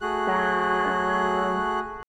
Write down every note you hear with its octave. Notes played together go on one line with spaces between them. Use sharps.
A3 F#4 G#4 F#6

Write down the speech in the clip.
K